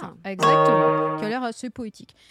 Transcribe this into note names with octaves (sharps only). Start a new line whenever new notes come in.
D#3 C#5